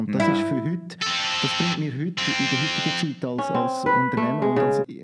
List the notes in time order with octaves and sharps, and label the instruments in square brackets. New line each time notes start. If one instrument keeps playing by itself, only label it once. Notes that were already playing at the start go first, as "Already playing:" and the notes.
[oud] E4
[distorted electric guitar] C4 A4
F2 C4
[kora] C#4
C4
B4
A3
G#3
C#3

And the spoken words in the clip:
Und das Ja. ist für heute, das bringt mir heute, in der heutigen Zeit als, als Unternehmer und als,